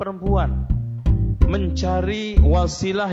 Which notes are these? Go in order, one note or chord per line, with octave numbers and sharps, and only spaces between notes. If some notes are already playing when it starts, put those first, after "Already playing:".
C2
A#2
A1 G2
D#2 C4
D2